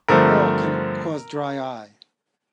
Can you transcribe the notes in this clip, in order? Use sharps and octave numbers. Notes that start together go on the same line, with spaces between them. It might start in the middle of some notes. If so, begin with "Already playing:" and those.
G2 D3 F3 A3 C4 A#4